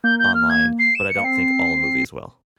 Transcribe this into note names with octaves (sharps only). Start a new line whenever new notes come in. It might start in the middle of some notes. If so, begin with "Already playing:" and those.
A#3 G6
G6
F6
G#6
C7
E7
C#7
A#3
C4 C7